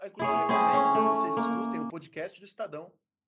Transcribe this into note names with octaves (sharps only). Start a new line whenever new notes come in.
E4 G#4 C#5
C4 C#4 E4 G#4
C#4
A3
A#3